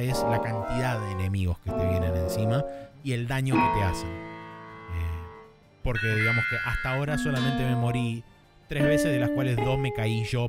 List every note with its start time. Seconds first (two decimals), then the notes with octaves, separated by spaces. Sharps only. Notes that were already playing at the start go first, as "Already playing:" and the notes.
0.07 D#3 G3 G#3 A#3 C#4
0.46 G3 A#3 C4
0.61 D#4 B4 E5 F5
0.90 F#4 B4 C5 G5
1.68 D#2 B2 A3
2.01 F#2
2.23 F3 A3
2.44 C#4 F5
3.52 A2 E3 A#5 D#7
5.95 F#6 G#6 A#6 E7
6.17 F6 A6 B6 C7
7.08 B3 G#6
7.36 A#3 F4
8.80 D4
9.58 G#4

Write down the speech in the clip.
es la cantidad de enemigos que te vienen encima y el daño que te hacen. Eh, porque digamos que hasta ahora solamente me morí tres veces, de las cuales dos me caí yo